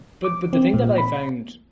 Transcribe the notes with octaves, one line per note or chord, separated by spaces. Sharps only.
D6
C4
A#2
B5